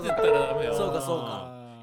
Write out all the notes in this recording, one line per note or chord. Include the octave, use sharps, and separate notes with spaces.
E5
A4
A#4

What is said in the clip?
取ってったらダメよ。そうかそうあかー。